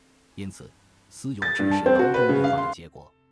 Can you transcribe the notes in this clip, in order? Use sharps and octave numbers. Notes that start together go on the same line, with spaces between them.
A6
G2
A5
C4
F#4
B4
C#3
F5
C6